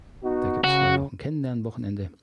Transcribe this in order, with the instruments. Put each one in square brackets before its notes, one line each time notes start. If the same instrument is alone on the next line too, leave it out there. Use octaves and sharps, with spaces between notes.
[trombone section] B3 D#4 F#4
[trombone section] C#3 [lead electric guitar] F#4